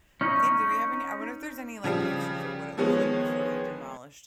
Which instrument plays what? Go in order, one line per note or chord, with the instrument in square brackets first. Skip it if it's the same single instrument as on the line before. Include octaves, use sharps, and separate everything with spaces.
[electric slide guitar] C#4 D#4
[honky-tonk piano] C#3 F3 G3
D#3 F3 G#3 B3 G#4 C#5